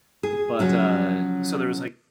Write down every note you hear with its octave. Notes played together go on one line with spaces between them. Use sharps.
G#4
C#3 F3 F#3 C#4